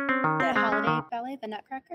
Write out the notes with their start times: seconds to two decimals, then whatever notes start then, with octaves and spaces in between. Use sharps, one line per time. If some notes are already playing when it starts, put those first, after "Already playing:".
Already playing: C#4
0.09 C4
0.24 D#3
0.40 C4
0.56 G#3 C4
0.72 G#3 C#4
0.87 D#3